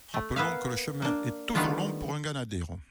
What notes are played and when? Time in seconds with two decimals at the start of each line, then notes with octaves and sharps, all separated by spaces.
0.14 A3
0.36 A#3 B3 B4 E5 F5
1.02 A#3 D4
1.55 D#3 G3 A3 B3 D4 F4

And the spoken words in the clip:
Rappelons que le chemin est toujours long pour un ganadero.